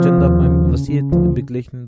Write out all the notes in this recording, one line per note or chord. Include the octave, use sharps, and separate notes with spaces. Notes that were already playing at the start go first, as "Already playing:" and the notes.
Already playing: C3 F3
D#2
C#3
C#3
C#3
D2 F3